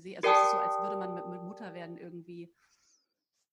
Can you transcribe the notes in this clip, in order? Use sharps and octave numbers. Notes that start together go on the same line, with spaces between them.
G4 A#4 D5 G5 A5 D#6